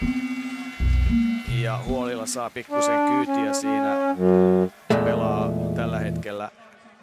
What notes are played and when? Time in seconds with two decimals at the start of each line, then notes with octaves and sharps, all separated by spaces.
0.02 B3 C4
0.80 B1 F2
1.06 G#3 A#3
1.47 B2
1.87 B3 C4
2.70 D4
3.27 C#4
3.45 C#4
3.62 C#4
4.14 F#2
4.90 E2 A#2 G#3 A3